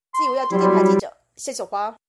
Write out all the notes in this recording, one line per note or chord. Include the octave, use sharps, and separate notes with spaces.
C6
F#3 G3 E4